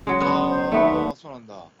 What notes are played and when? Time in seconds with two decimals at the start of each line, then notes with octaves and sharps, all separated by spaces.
0.07 C#3 F#3 G#3
0.21 B3
0.49 C5
0.72 D#2 A3 B3 E5
0.93 B4